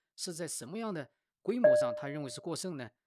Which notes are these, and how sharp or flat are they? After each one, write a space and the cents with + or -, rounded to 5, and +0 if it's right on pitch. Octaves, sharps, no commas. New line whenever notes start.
D5 +45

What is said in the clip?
是在什么样的规模上？他认为是过剩呢？